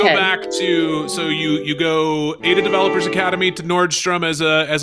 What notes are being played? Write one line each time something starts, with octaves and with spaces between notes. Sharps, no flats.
A3 G4 A4 D#5 F5
D#4 F4 G4 B4 A5 B5
A4 A#4 C#5 D5 G5
G3 G#3 F#4 F#5 G5 C#6
B3 D4 G4 B4
A2 D3 G4 A4